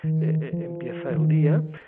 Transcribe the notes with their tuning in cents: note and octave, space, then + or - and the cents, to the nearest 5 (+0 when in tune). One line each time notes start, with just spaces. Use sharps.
D#3 +30
F3 -30
D#3 +0